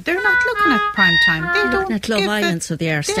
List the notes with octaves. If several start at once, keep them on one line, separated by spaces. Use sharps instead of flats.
B4
G#4
A#5
F4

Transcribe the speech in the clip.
They're not looking at prime time. They They're don't looking at Love give a- Island, so they are